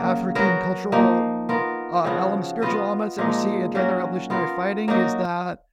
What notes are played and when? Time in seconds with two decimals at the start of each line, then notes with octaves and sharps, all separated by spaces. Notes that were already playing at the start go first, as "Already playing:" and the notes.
Already playing: C#3 F#3 A#3
0.35 F#3 B3 F#4 A#4
0.92 F3 A#3 D#4
1.49 B3 F4 A#4
2.05 C#3 F3 B3 F#4
2.62 B3 F4 B4 D#5
3.18 A#2 F3 G#3 D#4
3.75 F#3 A#3 C#4 F#4
4.30 B3 F4 A#4
4.88 F#3 A#3 D#4 F#4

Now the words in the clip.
African cultural uh, elements, spiritual elements that we see during the revolutionary fighting. Is that